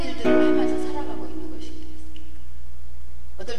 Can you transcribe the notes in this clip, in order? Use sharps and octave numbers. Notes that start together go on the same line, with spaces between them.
B3 D#4 F#4 A4 D#5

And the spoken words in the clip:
일들을 하면서 살아가고 있는 것이겠습니까? 어떨